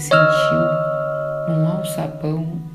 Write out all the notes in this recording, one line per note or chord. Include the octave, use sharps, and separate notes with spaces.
C#5 D#5 E6 F6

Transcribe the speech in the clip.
sentiu num alçapão